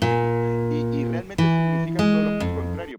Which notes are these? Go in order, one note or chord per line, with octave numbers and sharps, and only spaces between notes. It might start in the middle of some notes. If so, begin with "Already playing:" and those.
A#2
E3
G#3
F2